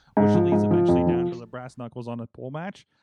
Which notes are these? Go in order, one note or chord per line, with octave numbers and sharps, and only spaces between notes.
G#2
F3
G#2
F3
F2
F3